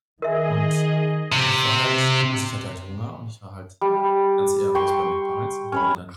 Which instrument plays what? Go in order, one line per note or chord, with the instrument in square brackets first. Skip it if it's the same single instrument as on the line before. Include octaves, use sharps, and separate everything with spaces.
[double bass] D#3 [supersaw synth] G#4 D#5 [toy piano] A#4 E5
[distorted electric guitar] C3
[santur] G3
G5 C6 C#6
C#4 C#5 B5